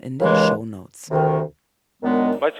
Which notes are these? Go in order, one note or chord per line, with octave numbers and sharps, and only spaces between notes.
D#2 C#3 E3 G#3
D2 C3 D#3
F#2 D#3 G#3 B3 D4